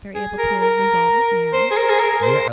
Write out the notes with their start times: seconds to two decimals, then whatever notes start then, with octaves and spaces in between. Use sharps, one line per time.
0.15 G#4
0.38 A#4
0.62 A#4
1.53 C5
1.71 G#4
1.77 A#4
1.90 G#4
2.00 A#4
2.23 C5